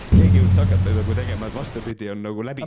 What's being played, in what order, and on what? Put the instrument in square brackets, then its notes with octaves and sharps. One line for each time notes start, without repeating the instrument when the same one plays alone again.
[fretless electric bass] F1 F#2 A2